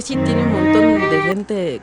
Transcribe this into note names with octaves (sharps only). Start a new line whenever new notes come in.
F#2 D#3 C4
D#4
G4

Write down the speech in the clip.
sí tiene un montón de gente